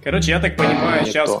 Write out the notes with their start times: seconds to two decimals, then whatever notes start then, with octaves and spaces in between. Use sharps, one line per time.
0.09 D2 E3
0.59 B2 E3 A4 C#5 E5
0.73 E2 D#3